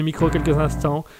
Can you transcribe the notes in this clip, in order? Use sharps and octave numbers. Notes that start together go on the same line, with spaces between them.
A#1 G2 C3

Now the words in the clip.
micros quelques instants